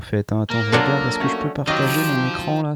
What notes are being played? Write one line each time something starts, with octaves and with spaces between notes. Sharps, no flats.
A#3 A#4
F#3 D4 F4 A4
A3 C#4 F#4
D#3 F#3 F4 G4 C5 D#5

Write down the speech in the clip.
fait. hein. Attends, regarde, est-ce que je peux partager mon écran là?